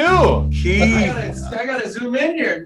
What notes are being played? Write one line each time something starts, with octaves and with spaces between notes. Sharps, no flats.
D2
C3
C2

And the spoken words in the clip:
I Keith gotta, I gotta zoom in here.